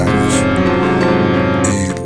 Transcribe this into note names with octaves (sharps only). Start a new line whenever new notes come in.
G#2
C#4
F#3
G#2
G#2
C#4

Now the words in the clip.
años, eh,